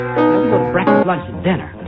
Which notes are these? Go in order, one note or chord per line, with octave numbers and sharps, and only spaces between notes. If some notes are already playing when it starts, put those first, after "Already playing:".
Already playing: B2
B3 D#4
B2
G#3 C#4